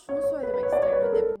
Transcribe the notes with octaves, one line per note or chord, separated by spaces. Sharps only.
C#5
C#5
B4
B4
C#5
D5
C#5
B4
A#4
A4